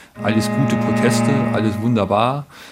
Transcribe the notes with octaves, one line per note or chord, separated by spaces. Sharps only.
A#2 G#3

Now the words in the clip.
alles gute Proteste, alles wunderbar.